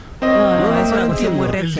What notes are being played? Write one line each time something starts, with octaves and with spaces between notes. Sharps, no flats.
C4 A#4 C#5 D#5
E5 G5
G#4